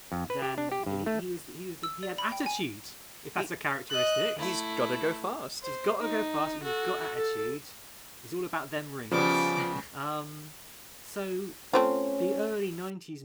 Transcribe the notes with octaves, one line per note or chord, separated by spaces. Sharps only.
F2
B4
G4
D4
G4
G2
A3
E6
D5
B5
G5
G#5
D#5 F#6
A3 E4
C5
D#4
F#4 A4
A4
C#3 F3 G3 B3 D6
A3 C4 C#4 F4 C5